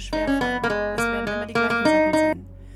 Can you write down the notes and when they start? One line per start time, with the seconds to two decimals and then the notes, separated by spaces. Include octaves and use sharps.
0.13 D#4
0.27 C#4
0.41 B3
0.64 A#3
0.70 G#3
0.98 A#3
1.27 G#3
1.55 A#3
1.70 A#3
1.85 D#4
2.13 D#4